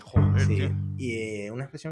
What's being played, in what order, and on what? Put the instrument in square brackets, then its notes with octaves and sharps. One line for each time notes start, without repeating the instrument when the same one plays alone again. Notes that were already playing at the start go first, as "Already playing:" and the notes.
[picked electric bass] G2 D3